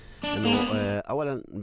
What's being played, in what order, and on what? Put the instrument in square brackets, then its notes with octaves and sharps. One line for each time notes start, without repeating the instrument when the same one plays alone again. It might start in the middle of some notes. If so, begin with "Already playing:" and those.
[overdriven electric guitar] D4
A#3
B3